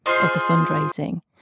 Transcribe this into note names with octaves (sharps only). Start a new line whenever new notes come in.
F4 G#4 C5 D#5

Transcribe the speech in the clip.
of the fundraising.